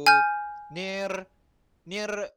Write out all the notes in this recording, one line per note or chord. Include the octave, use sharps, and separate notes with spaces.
G#5 F6 G6